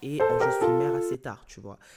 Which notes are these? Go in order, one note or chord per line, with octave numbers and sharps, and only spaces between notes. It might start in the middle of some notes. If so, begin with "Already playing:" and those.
A4 C5
C5
G4 A#4
F4 A4